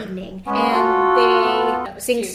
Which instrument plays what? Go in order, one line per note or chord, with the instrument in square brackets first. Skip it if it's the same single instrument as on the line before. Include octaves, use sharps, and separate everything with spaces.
[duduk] G#3 [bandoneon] B3 C#4
[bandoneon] F4 A4 [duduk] F#4
[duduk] B3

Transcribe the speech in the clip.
evening. And they sing cute.